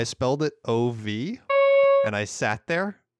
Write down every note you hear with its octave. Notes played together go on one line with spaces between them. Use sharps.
C#5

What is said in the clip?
I spelled it OV and I sat there